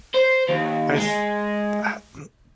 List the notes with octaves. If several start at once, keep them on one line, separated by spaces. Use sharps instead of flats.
C5
D#2
G#3